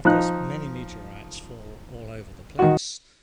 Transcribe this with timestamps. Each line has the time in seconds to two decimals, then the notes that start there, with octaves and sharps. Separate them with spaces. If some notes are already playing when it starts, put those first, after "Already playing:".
0.05 F3 D#4 F#6
2.59 D#3 F#4